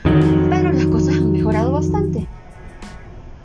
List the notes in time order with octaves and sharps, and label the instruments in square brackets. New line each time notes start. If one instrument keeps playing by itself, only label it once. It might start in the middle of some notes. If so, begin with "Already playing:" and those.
[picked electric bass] F2 D#3 F#3